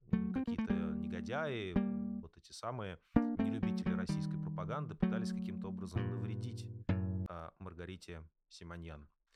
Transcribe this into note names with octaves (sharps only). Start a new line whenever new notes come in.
F#3 A3
C4
A#3
A3
G3 A#3
G3 A#3
A#3 D4
A3 C4
F#3 A3
F#3 A3
D#3 G3
F#3 A3
G2 A#2
F#2 A2